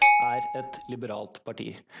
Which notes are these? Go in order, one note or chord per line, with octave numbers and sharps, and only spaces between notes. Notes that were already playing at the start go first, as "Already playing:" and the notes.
G#5 C#7